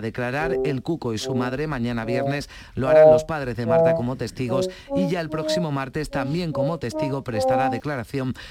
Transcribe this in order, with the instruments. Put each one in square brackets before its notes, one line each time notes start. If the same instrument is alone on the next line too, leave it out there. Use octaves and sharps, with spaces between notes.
[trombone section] C3
C3
C#3
D#3
E3
F#3
C#4
D#4
C#4
C#4
D#4
C4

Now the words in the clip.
declarar el Cuco y su madre. Mañana viernes lo harán los padres de Marta como testigos. Y ya el próximo martes también como testigo prestará declaración